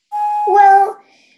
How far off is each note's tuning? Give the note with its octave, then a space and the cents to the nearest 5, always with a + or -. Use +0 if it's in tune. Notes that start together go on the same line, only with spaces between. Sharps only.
G#5 +10